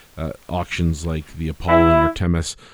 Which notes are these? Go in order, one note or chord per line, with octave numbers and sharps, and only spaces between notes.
E4